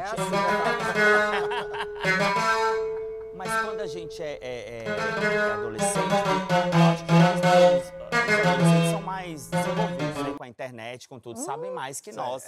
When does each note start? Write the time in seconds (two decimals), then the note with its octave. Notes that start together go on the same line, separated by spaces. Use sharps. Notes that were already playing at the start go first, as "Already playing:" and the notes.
0.17 F#3
0.33 G3
0.48 G#3
0.65 A#3
0.80 A3
0.95 G#3
2.05 F#3
2.20 G3
2.36 A3
3.45 A3
4.86 G#3
4.97 A3
5.09 A3
5.17 G3
5.21 G#3
5.32 G#3
5.79 G3
5.95 F#3
6.10 G3
6.25 F#3
6.49 F3
6.72 E3
7.09 E3
7.20 F3
7.43 F3
8.12 A#3
8.28 G#3
8.43 F3
8.60 E3
9.52 F3
9.65 F#3
9.76 F3
9.99 D3
10.15 C#3